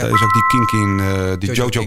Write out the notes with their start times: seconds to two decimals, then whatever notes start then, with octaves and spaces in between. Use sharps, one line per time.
0.12 C6 E6 B6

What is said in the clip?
Daar is ook die Kinkin, die Jojo Jojo.